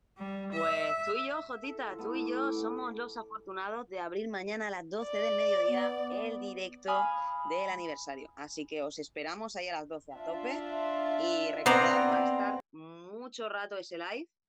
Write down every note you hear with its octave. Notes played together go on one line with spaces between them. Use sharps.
G3
E5
A4
F4
A3 B3 E4
D6
B3 C#4 G4
D5
B3
F5 G#5 B5 D#6
D4 F4 E5
B3 C4 C5 D5 A#5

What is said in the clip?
Pues tú y yo, Jotita, tú y yo somos los afortunados de abrir mañana a las 12 del mediodía el directo del aniversario. Así que os esperamos ahí a las 12 a tope. Y recordad, va a estar mucho rato ese live